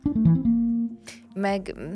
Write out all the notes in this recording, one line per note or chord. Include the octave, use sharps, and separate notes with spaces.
D4
A3
E3
C4
A#3